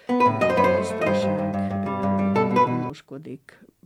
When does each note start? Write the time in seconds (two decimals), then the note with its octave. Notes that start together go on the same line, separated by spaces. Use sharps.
0.09 B3
0.20 B4
0.26 A2
0.41 F#2 D#5
0.50 C5
0.57 F#2 B4
0.64 C5
0.74 A3
0.90 A3
1.01 D#5
1.06 G2 C5
1.22 G2
1.38 G2
1.54 G2
1.70 G2
1.86 G3
2.03 G2
2.19 G3
2.35 B2 A4
2.51 B2
2.56 B4
2.67 B2